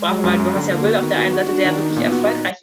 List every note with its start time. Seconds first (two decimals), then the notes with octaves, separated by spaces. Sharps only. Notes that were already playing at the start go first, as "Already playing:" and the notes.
Already playing: G#3
0.08 F#3
0.24 F#2
0.39 F#2 A#3
0.55 D3
0.71 D3
0.86 B3 F#4
1.03 D#3
1.18 F#4
1.33 D4 F#4
1.49 F#4
1.65 D#3
1.80 B3 D#4
1.96 A#2
2.12 F#4
2.27 D#4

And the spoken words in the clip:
brauche? Weil du hast ja Will auf der einen Seite, der wirklich erfolgreich